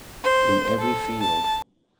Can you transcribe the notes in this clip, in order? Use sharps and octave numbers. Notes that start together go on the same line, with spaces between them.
C5
A4
A5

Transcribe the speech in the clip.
in every field